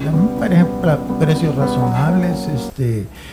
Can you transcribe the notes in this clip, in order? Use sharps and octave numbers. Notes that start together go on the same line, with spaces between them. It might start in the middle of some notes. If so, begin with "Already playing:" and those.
Already playing: C#2
B2 G3 B3
C#2
B2 G3 B3
C#2
B2 G3 B3
C#2
B2 G3 B3
F#3
A#3 C#4
F#3
A#3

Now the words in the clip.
Me parece precios razonables, este,